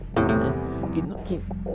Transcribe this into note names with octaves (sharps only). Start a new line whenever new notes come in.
E2 A2 C3 E3
A2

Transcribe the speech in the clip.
né, que, que,